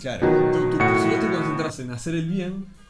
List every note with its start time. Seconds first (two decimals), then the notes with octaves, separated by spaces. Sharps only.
0.21 B2 D#3 F#3
0.80 A2 F#4 C#7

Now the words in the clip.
Claro. Tu- si vos te concentras en hacer el bien,